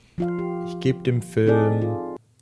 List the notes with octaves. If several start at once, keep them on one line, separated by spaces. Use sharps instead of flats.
F3 F4 F5
G4
C4 D#4 G#4 A4 D5
F4